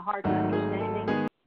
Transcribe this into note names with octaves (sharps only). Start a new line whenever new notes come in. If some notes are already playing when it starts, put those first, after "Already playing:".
G#1 G#2 D#3 F#3 A3 F#4
G#4
A4
D#3 G#3 B3 G#4